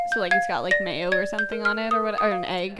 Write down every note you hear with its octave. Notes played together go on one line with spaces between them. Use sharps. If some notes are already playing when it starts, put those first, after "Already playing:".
Already playing: F5
G6
F5 G#6
D5 A#6
D5 G#6
G6
A#4
F6
A#4 D#6
D#6
F5